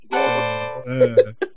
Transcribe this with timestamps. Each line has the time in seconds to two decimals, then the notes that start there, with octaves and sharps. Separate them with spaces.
0.12 A4 B4 C5 D5 F#5